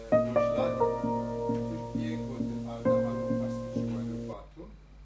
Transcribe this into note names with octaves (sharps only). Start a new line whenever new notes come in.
A#2 D#5
D5
A#2 C5
C5
A#4
A#2
A#2
A#2
A#2
A#2 C5
A#2
A#2